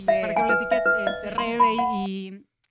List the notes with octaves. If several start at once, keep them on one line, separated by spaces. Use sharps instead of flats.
E5
G#5
B4
E5
B4
D#5
C6
B5
F#5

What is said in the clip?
Sí. para que platique este Rebe y,